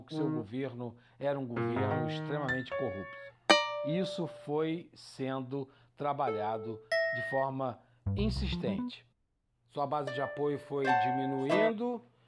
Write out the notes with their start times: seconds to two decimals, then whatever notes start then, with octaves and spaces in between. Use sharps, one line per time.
0.12 D#3
1.56 A#2
1.76 G#2
1.91 D#3
2.49 A6
2.72 C#5
3.50 D5 A#5
6.27 A4
6.92 E5 A#6
8.06 G2
8.18 B1
8.36 C2
8.52 F3
8.67 G3
8.78 B3
10.07 D5
10.85 C5 C#5 F#5 A5
11.49 E3 A3 C#4 D#4 B4 E5